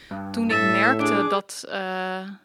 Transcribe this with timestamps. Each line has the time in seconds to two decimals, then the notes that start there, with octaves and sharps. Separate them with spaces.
0.11 G2
0.50 A2 A4 E5 A6
1.00 D4 G#4 D6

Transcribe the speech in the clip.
Toen ik merkte dat, eh,